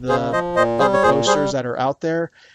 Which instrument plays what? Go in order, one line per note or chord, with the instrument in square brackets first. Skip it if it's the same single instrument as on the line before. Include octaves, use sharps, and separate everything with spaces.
[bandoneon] C#3 G#4 C5
F3 C5 D#5
A#2 C5 D#5
G3 G#4 C5
C#5
A#2 G#4 C5
G3 G#4 C5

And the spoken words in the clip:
the of the posters that are out there